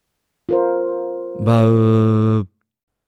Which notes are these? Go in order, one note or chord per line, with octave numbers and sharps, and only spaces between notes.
F4 A#4 C5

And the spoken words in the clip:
Bah, euh,